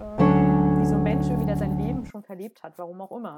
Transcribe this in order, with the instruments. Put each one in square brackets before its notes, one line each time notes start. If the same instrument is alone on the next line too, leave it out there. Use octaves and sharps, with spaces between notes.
[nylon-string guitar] D2 D3 F#3 C#4 D4 C#5